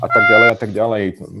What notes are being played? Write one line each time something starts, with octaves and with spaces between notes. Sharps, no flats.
F5